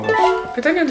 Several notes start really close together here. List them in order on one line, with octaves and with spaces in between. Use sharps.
A5 A4 B5 F#4 F5